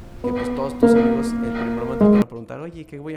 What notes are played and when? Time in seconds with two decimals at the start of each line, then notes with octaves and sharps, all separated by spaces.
0.24 B3
0.83 A#3
2.01 G#3